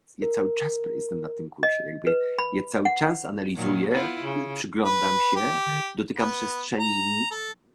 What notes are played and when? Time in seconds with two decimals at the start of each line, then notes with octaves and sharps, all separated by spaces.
0.22 A#4
1.63 D#5
2.07 B4
2.38 B5
2.85 F#5
3.55 A#2 D#3 F#3
3.92 B3 E4 F4
4.23 C#3
4.85 B4
5.36 G4
6.17 B3
6.80 A#5
7.31 A4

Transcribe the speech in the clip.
ja cały czas jestem na tym kursie. Jakby ja cały czas analizuję, przyglądam się, dotykam przestrzeni